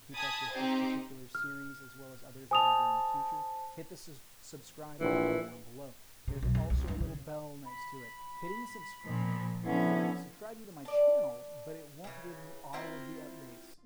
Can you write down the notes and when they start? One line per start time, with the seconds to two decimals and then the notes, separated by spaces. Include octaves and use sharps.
0.13 G#5 A5 B5 D#6 G#6 A6
0.52 C4 D#4 G4 C5
1.35 F6
2.51 C5 G#5 A5 D#6 F7
5.00 A#1 E3
6.28 C3
6.43 B1
6.55 E2
6.70 C2
6.88 G2
7.00 C#3
7.66 B5
9.05 A#2 F3
9.64 D3 F3 B3 C#4 E4
10.85 D5 A5
12.04 C#3 E3
12.73 C4 E4 F4 A#5